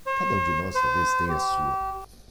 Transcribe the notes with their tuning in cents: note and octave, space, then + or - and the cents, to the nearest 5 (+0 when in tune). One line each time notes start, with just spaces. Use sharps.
C5 +45
C5 -30
G4 -30